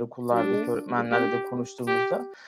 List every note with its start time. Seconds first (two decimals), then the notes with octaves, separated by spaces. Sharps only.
0.36 D4
1.11 G4
1.87 G4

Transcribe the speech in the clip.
Hı hı. okullardaki Hı öğretmenlerle de konuştuğumuzda.